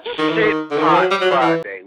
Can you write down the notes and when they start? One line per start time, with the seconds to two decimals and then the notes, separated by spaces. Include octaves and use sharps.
0.18 D#3
0.29 E3
0.40 D#3
0.71 D3
0.78 D#3
0.86 E3
0.93 F3
1.00 F#3
1.11 G3
1.21 F#3
1.31 F3
1.41 E3